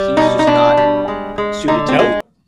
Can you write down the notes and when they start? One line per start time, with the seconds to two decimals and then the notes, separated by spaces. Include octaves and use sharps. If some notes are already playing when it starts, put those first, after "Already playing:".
Already playing: G3
0.17 B2 D#4
0.39 D#4
0.47 B2 D4
0.77 G3
1.08 G#3
1.38 G#3
1.68 D3 D#4
1.89 C4
1.99 G#3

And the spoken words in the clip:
he's just not suited to nope, do.